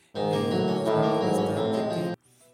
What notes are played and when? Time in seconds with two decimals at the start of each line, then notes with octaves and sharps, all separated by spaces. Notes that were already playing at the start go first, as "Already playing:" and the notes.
0.15 G#2 D#3
0.33 A#3
0.50 A2 F#3
0.68 C#4
0.85 A2 D#3
1.03 A#3
1.21 G#2 F#3
1.38 C#4
1.55 A2 C3
1.73 G#3
1.90 F3